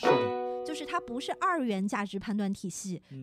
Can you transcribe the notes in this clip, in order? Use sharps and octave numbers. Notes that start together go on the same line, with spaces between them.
B3 F#4 B4